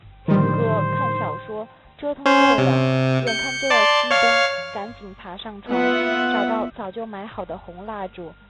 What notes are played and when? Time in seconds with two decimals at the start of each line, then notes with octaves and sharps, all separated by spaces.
0.28 A2 D3 D#3 F3 G3 C5
2.26 C#4 C5
2.58 C3
3.27 G6 C#7
3.70 D5 A5 C6
4.11 C#5 F5 F6
5.69 B3 F4 E5 F#5